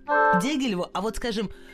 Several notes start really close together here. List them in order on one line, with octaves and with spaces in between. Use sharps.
D4 C5 A4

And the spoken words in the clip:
Дягилеву, а вот, скажем,